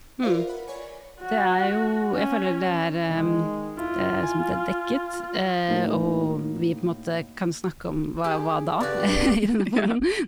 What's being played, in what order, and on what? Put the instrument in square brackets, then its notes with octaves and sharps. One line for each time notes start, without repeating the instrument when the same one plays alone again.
[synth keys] F4 B4 C5 D5 E5 F5
A#4
F#5 B5
C#5 D5 G#5 C#6
[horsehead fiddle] F#4
C#4
[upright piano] D#3 [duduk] G#3
[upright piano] E4 [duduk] F4
[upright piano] G#5
[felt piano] A2 A#3 D#4 F#4
[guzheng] G4 [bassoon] G#4
[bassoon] G2 [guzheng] C#3 F#4 [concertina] D5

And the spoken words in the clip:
Mm. Det er jo Jeg føler det er um det er, det er dekket, eh, og vi på en måte kan snakke om hva, hva da, i denne poden, ja.